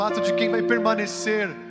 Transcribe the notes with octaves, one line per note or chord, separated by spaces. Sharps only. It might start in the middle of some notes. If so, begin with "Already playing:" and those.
F4 D5